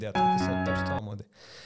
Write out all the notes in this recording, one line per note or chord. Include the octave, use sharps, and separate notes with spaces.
F#3 G#5
F#2
C#4